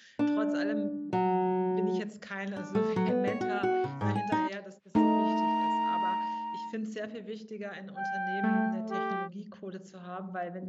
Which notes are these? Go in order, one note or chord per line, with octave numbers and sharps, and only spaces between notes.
D4
F#3
D4
A3
F#3
B3
C#5
F#4
F#4
C#3
G#2
G#5
D#4
A3 D#4 A#5
G5
A3
G4